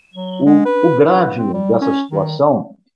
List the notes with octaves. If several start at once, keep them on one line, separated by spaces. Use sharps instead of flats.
F#3
G#3
B4
B4
C4
G3
C#4
D#3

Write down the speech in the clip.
O, o grave dessa situação